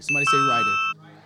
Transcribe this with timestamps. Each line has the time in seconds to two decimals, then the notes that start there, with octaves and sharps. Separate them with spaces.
0.09 E7
0.27 C#6 E6 G6